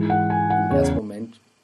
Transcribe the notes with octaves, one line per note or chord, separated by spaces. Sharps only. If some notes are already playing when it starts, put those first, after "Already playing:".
Already playing: G#2 E3
F#5
G#5
F#5
E2 C#3 E3 C#5